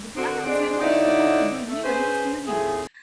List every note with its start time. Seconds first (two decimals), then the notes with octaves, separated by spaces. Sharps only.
0.16 D3 C4 F#4
0.46 G#3 C4 D4
0.81 D3 D#4 E4 F#4 C#5 D5
1.68 A3
1.83 C#4 G#4 B4 C5
2.46 D#2 A2 C4 G#4